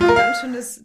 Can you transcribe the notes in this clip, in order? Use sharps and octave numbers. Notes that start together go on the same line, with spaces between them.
F4
A#4
F5